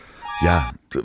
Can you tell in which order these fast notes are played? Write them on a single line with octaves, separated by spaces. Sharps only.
A#5 G#5 D6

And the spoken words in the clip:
ja,